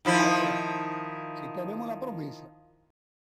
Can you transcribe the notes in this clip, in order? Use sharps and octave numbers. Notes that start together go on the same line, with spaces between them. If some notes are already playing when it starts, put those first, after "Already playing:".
D#3 F3 E4